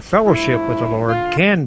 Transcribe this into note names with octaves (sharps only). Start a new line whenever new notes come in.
G2 F3 A3 E4
D3 F4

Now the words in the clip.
fellowship with the Lord can